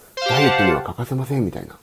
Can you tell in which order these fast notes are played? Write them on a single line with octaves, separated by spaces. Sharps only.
C5 F5 G4 A5 F#5